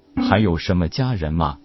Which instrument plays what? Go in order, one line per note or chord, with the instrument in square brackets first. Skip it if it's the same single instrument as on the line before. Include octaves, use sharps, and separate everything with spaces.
[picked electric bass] B3 C#4